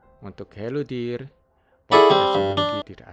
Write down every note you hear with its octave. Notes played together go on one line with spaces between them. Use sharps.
E4 G#4 A4 D5 F#5 B5
G3 C4
G2
D4